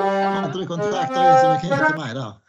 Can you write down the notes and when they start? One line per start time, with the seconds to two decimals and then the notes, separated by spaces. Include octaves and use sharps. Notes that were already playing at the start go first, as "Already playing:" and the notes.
Already playing: G3
0.78 G#3
0.93 C4
1.09 C4
1.70 C#4
1.80 D#4